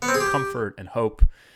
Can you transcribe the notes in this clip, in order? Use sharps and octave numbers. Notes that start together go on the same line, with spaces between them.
B3
C4
G#4
G4